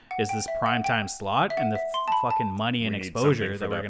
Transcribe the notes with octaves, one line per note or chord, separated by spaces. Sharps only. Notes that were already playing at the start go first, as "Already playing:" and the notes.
F#5
G5
E5
F#5
G5
E5
F#5
E5
C6
A5
B5
A5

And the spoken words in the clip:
is this primetime slot and the f- fucking money and exposure for that we're going